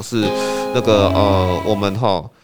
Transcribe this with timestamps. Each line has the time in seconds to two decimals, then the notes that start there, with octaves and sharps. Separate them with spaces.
0.22 G#3 C4 G#5
0.82 F#2 C#4 E4